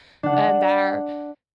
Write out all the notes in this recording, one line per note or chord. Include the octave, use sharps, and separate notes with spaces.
D4 F#5